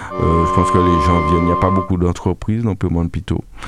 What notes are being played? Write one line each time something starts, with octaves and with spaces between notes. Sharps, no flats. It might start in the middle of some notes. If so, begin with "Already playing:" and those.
F#2 D5 C6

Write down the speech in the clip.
Euh, je pense que les gens viennent. Il n'y a pas beaucoup d'entreprises dans le Monde Pito.